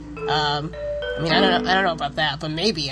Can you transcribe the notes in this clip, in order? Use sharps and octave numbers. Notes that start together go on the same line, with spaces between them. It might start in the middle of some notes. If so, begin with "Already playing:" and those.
Already playing: E3 D4
A4
D5
B4
G3 B3 D4 A4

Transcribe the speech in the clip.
Um, I mean, I don't know, I don't know about that, but maybe.